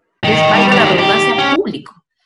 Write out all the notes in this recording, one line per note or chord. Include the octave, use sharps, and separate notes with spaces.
D#3
G3
D#3 G4
G4
C#4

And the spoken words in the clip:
es valga la redundancia, público,